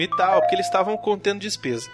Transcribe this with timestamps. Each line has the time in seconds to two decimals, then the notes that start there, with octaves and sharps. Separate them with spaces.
0.12 D6
0.22 F#5
0.32 D#5
0.43 F5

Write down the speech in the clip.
e tal, porque eles estavam contendo despesa.